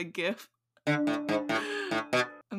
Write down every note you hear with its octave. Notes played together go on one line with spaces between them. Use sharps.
D3
A2
G#2
A2
A2
B2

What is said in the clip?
a GIF. I'm